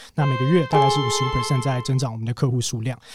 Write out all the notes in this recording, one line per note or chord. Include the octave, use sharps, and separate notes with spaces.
C5
G#4 A4 G#5 C6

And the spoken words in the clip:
那每个月大概是五十五 percent 在增长我们的客户数量。